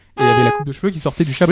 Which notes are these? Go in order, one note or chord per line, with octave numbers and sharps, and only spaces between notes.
G#4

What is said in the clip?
et il y avait la coupe de cheveux qui sortait du chapeau.